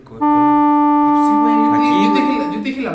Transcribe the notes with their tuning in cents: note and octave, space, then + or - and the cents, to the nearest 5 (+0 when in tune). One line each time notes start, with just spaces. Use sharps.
D4 +5